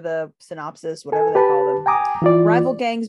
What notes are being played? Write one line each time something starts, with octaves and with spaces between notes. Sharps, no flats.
A4 G#5
G4 B4 A5
G5 G#5 A#5 D6 D#6
E3 F4 D5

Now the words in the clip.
the synopsis, whatever they call them. Rival gangs